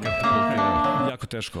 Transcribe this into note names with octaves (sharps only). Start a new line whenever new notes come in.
E5
A#3
D4
F#3